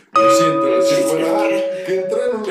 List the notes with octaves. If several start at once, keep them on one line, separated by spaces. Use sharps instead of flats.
E4 C#5 D#6